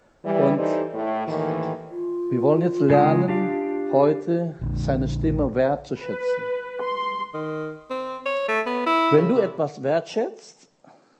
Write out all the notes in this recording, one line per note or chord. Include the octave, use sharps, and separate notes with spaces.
E3 G3
E3 D#4 G4 A4 C5 D5
A2
D#2 A2 D#3 E3
F4
C#3 G#3 D#6
D4 G4 F5
A#1 D3
B4
C6
D#3
C4
C#5
A3
B3
E4
C#3
C3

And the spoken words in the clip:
Und wir wollen jetzt lernen, heute seine Stimme wertzuschätzen. Wenn du etwas wertschätzt,